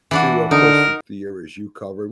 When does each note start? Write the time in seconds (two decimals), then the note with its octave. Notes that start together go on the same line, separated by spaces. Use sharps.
0.11 E3 D4 F#4
0.51 D3 D#4 A#4